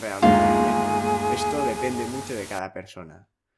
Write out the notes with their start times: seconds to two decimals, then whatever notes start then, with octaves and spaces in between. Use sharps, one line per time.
0.22 G1 D#2 G#3 F4 G#4